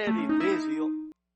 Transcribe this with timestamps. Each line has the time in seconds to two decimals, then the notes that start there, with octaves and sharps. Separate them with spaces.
0.07 A3
0.18 C#4
0.29 D#4
0.40 E4
0.51 D#4